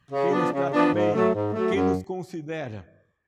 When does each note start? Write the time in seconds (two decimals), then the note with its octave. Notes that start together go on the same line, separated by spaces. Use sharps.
0.12 C#3
0.32 F3 B3 D4
0.52 C#3
0.73 F3 B3 D4
0.93 G#2
1.13 F#3 A3
1.33 G#2
1.54 F#3 A3
1.75 F#2